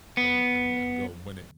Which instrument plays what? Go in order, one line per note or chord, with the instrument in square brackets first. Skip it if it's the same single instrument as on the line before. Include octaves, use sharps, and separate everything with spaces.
[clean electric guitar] B3